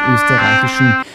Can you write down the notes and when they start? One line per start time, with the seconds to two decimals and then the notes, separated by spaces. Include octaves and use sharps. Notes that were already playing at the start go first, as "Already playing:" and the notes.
Already playing: D4
0.39 C4
0.75 C4